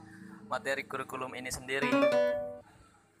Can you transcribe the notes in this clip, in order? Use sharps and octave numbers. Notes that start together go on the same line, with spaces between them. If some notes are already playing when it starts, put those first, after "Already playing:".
B3
C#4
D5
B3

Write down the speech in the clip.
materi kurikulum ini sendiri.